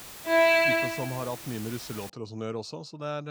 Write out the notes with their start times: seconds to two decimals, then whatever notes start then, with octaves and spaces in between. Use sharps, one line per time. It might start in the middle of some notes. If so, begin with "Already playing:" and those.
0.27 E4